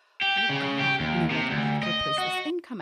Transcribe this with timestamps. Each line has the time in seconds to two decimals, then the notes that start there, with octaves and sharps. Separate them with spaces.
0.22 G4
0.38 G4
0.49 C#3
0.80 G4
1.00 D#2
1.31 C3
1.50 D2
1.83 D#5
2.18 F#4